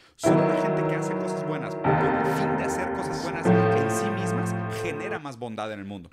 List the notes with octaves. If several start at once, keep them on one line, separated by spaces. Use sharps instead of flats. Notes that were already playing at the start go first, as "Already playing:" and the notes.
D#3 F#3 B3 E4
F1 D#2 D#3
A2 F3 A3